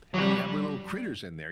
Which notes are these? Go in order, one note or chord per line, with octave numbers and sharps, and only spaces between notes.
F#3
G3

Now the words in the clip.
You, know, you have little critters in there.